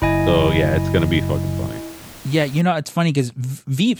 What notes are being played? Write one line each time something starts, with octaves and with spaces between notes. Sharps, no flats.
F#1 E4 D#5 G#5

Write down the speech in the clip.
so yeah, it's going to be fucking funny. Yeah, you know, it's funny because Veep.